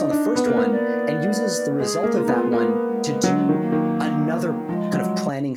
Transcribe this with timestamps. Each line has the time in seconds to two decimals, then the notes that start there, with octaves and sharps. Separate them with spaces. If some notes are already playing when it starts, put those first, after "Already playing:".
Already playing: D4 D#4
0.11 D4
0.35 B3 B4
0.46 A#3
0.57 B3
0.71 D5
1.80 G#3 G#4
2.03 A#3
2.16 F4
2.24 D#4
2.28 B3
2.33 F4
2.52 A#3 F4
2.88 G#3
3.06 G#3
3.23 F#3 G#3
3.49 D#3
3.61 A#3
3.72 D#3
4.69 F3 G#3
4.93 F#3